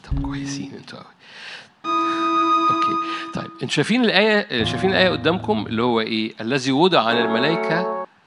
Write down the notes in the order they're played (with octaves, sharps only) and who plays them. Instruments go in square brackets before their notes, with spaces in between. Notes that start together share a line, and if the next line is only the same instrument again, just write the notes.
[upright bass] C#3
[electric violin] E4 D#6
[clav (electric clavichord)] E2 F4 [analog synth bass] A2
[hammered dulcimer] F#3 C#4 C#5 [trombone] A3